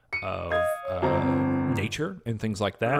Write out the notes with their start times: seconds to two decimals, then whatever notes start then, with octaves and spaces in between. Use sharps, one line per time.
0.13 C#7 D#7
0.50 D#5 F5 D#6 G#6
0.84 C#5
1.02 G1 F2 C5 A#5
1.23 C4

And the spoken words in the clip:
of uh, nature and things like that.